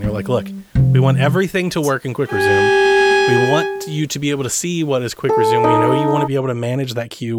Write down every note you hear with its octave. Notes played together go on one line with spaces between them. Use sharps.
G3
C3 F3
G4 G#5
A4
D#4